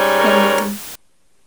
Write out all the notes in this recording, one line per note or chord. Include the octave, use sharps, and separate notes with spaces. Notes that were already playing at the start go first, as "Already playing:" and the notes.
Already playing: G#2 G3 C#4
A#4 C#5